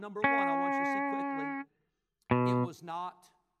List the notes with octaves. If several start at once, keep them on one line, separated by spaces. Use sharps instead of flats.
C#4
B2